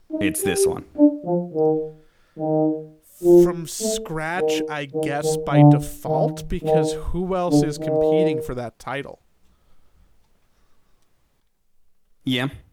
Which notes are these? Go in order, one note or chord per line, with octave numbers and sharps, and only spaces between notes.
D#4
G4
D4
F3
D#3
D#3
F3
A3
D#3
D#3
D#3
D3
D#3
D#3
D3
D#3